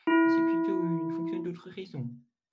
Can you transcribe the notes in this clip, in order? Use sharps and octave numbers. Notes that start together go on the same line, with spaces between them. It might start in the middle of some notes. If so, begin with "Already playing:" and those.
E4